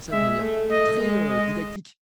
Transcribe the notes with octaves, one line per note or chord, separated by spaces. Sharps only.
G#3 E5
A3
A3 D#5
G#3
D#5